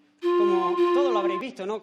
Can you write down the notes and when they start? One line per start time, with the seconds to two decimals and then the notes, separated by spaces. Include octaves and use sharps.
0.22 F4
0.77 F4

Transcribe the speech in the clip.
Como todo lo habréis visto, ¿no?